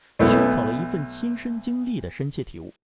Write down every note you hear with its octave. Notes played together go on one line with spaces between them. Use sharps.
B1 A3 B3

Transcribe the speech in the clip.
缺少了一份亲身经历的深切体悟。